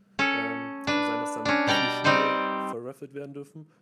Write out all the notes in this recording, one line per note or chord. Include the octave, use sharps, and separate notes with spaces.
C#4 A4
D4 B4
C#4 D4
B2 G3 D5 G5 A#5
G3 C4 D#4 C5 D5